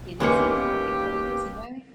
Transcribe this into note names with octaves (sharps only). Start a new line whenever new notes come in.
D#2 E3 G#3 A#3 C#4 G4 B4 C#7